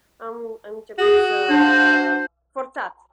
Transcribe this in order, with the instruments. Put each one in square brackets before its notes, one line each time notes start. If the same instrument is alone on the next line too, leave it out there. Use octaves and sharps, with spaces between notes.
[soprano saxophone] F#4 [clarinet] G#4
[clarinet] D4 [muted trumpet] C5